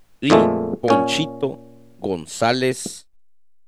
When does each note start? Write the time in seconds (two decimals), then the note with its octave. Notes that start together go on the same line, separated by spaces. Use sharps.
0.30 F2 A#2 G#3 A3
0.88 A#2 C#4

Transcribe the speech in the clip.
y Ponchito González